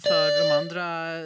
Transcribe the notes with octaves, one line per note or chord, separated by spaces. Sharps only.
D5